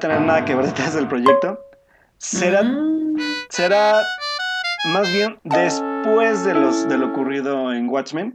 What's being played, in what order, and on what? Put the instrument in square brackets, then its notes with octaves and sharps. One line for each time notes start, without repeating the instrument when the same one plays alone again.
[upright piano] G1 G#2 B2 D3 A3
[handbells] C#5 C6
[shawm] B4
B4
C#4
F#5
D5
F#5
F5
G#5
C5
[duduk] C#4 [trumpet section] A4 [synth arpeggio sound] D#5 F#5 A5
[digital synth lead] E4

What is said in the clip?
tener nada que ver detrás del proyecto, será Mm. será más bien después de, los, de lo ocurrido en Watchmen.